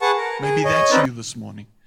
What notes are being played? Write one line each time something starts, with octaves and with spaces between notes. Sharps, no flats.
G#4 B4 F#5 A5 C#6
A#4
G#4
C#5 D#5
C4 C#4 D#4 B4 D5